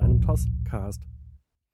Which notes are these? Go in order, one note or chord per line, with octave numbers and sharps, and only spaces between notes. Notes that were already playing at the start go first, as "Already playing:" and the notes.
D1 A#1